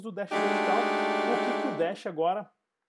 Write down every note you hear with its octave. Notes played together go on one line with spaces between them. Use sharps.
G#3 A3 D4 D#4 F#4 G4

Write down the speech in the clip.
do Dash Digital, o que, que o Dash agora